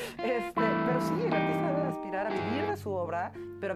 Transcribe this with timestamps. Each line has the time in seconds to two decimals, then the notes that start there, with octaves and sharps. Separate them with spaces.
0.19 F4
0.57 G2 E3 A3 E4
1.32 D#4 G4
2.30 E4 G#4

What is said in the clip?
Este, pero sí, el artista debe de aspirar a vivir de su obra, pero a